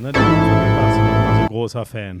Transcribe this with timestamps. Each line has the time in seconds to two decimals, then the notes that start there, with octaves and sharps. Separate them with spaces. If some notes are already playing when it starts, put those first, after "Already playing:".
0.14 A1 G#2 E4 A4